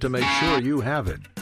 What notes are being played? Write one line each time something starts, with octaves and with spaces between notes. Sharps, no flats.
C#3